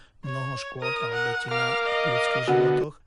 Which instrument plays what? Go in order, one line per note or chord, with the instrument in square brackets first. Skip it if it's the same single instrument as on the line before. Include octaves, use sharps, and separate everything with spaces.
[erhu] C#5
[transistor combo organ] A#4 [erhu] D#6
[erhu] F#5
[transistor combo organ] A#4 F5 D6 [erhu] F6
[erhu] D#5
[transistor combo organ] D3 B3 [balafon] F#4 F#5